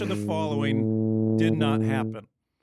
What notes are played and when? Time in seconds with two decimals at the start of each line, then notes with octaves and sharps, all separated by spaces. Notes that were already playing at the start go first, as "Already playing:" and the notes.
Already playing: G#2
0.48 A2
1.56 A2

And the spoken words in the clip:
of the following did not happen?